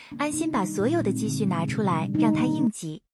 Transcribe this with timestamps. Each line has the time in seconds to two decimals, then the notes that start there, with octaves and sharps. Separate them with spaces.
0.12 A#3 D4
0.33 C3 D#4
0.56 D#3 G3
0.79 A#2
1.01 G#3 C4
1.24 D3
1.46 F3 G#3
1.69 C3
1.92 G3 D4
2.14 D#3 D#4
2.37 A#3 D4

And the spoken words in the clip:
安心把所有的积蓄拿出来让他应急。